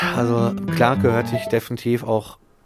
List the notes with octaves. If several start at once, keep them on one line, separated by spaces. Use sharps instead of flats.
F3
B3
G3
E3
C#5
G2
A4
A#2
E5
A4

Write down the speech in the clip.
Also klar gehörte ich definitiv auch